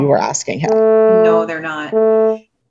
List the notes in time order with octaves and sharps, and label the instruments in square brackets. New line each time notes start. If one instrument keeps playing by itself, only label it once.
[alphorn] A3
A3